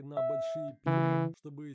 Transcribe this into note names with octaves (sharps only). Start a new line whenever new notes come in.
E5
C#3 E3